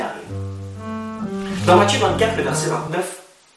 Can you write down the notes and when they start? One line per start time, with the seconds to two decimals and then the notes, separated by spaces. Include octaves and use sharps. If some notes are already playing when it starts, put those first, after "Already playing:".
0.23 G2
0.77 A3
1.23 G3
1.54 G#2
2.05 F#1
2.42 D#3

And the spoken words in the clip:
arrive. Dans Matthieu 24, le verset 29,